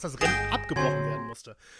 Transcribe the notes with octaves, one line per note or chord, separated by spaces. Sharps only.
G1 G#4 G5 A#6 D7 E7
D3 F#3 C4 C5 G#5 C6 G#6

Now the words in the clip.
das Rennen abgebrochen werden musste.